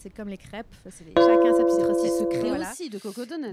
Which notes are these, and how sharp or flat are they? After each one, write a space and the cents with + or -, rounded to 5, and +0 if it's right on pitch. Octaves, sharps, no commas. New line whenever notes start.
F4 -40 B4 +45 D5 -40